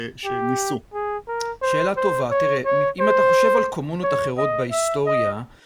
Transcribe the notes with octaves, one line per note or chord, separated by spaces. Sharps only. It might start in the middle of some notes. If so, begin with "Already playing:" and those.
G4
G#4
A#4
C5
C5
C#5
C#5
C5
C#5
D#5
E5
D#5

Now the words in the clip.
שניסו. שאלה טובה, תראה, אם אתה חושב על קומונות אחרות בהיסטוריה,